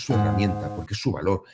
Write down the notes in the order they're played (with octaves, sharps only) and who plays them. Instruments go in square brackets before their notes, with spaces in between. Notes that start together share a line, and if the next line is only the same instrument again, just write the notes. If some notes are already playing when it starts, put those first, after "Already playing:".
[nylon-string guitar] G#2 F#5